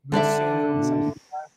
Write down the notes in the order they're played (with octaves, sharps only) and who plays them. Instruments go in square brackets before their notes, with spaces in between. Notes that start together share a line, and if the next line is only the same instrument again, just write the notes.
[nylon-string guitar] D3 D4 D5 E5